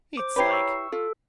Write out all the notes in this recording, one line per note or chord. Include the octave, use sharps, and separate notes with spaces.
C5 D6
E4 G4 B4 C#5 A#5 C7
C#6 E6
F4 A4